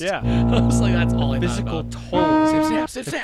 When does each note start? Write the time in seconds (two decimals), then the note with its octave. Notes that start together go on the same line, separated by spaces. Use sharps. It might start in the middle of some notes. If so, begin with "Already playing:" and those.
0.22 A#1
2.14 D#4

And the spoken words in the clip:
Yeah. I was like, that's all I physical thought about. toll. Snip snap, snip The snap.